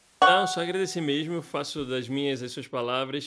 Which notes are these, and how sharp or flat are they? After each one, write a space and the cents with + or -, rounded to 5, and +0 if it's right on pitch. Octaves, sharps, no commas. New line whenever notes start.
F#5 +5 C#6 +0